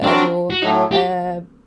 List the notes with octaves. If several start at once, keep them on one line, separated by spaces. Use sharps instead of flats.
D3 F#3 C4 D4 F#4 A#4
F#4
A2 F#3 A3 D#4
G4